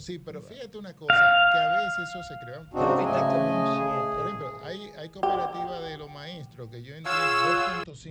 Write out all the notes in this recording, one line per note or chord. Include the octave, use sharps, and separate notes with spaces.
F5
G#2 C#3 C4 D4 D#4 F#4
C#3 A3 D#5 G#5
G#4
G4
F4 G#4 C#5 F5 F#5 E6